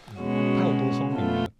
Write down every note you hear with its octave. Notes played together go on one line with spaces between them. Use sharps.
B2 G#3 C#4 F#4
B2 A3 F4 A4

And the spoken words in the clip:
嗯，他有多聪明呢？